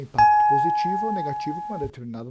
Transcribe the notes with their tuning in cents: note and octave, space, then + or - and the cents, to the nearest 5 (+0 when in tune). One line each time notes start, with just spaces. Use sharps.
G#5 +20